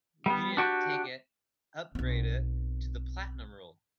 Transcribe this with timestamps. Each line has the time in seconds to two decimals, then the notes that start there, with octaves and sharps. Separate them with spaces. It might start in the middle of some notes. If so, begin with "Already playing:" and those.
0.26 G3 B3
0.57 D4 F#4 G4
1.95 B1 C4